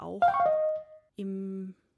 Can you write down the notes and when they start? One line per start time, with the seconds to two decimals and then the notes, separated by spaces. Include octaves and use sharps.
0.22 F5
0.28 G5
0.34 C#6
0.40 F5
0.46 D#5